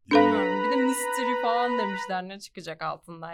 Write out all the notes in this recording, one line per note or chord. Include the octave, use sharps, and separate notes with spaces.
D4 A4 B4 F5 A#5 B5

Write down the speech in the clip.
Bilmiyorum. Bir de mystery falan demişler ne çıkacak altından.